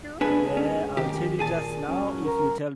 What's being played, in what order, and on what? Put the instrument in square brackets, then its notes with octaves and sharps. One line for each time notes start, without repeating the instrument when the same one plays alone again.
[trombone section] D2 G#2 G#4 [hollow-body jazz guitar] D4 B4 G#5
[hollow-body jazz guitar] C#4
D#3 G4
[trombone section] A#2 [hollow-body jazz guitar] G#4 G#5 A5
[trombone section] C#2 F#3 C#4
A#4